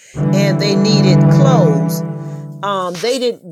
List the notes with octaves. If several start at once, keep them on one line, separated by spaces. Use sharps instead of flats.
D3 E3 G3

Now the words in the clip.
and they needed clothes. Um, they didn't.